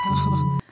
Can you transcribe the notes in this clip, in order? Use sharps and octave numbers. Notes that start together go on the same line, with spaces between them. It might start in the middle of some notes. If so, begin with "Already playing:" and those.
Already playing: B5
F2 C#3 F#3
C#3 F3